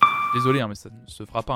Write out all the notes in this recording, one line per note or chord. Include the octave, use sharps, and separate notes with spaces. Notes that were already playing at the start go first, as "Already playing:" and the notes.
D6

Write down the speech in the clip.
Je suis désolé, hein, mais ça ne se fera pas.